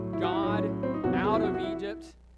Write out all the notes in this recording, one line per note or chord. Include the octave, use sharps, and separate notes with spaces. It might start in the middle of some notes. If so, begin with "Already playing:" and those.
Already playing: A2 F#3
E4
F#4
E4
A2 F#3 D#4
C#4
C4
D#4
E2 C3 F#3 F#4
F#4
G#4
E4
F#4
F#4
E4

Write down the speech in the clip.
God out of Egypt,